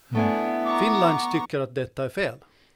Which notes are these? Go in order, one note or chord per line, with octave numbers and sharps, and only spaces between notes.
A3 B3 D4 E4 G#5
A#5 C#6 D6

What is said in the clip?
Mm. Finlines tycker att detta är fel.